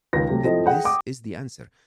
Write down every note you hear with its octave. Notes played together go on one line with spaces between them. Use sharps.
C#2 D#3 F5 A#6
C3 F#3 A3
F3 C4 E4 A4 D#5
G#4 F#5 G5
F#5 G5 D6 D#6